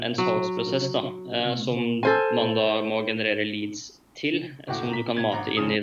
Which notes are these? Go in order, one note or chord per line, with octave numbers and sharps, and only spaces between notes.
F#3
A4 C5 G#5
F#1 A2 F#4 D6
A#5 B6
G#6
G#1 F#5 A#5
F2 C#3 F3 G#4 D#6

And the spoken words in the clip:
en salgsprosess da, eh, som man da må generere leads til, som du kan mate inn i